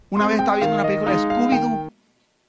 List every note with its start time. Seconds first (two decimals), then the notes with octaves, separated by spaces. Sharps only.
0.16 G#3 C4 C6
0.39 G5
0.62 D#3 F5
0.84 D#5
1.06 G#3 D#4 F5
1.30 F5
1.52 D#3 G5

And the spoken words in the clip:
Una vez estaba viendo una película de Scooby-Doo